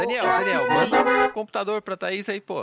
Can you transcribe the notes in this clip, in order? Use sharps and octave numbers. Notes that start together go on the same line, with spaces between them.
A#3 F#4
B4
D#3 B3 B4 A#5
C4 D4 D#4 F#4 G#4
C4 G#4 B4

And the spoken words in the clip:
Daniel, eu Daniel, assisti- manda um computador pra Thaís aí, pô.